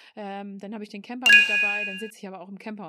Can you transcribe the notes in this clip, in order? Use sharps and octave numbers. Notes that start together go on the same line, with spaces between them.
G#6 D#7 F7